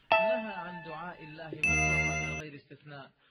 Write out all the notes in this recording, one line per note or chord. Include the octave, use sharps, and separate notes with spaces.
E5 A5
D#2 F5 E7